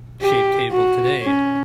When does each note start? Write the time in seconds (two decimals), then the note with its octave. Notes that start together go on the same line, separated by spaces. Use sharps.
0.22 G4
0.72 F#4
1.22 C#4